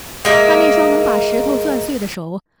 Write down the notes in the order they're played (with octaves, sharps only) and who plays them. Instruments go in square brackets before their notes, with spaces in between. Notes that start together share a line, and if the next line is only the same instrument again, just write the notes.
[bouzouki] G#3 A#3 E5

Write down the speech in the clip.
他那双能把石头攥碎的手，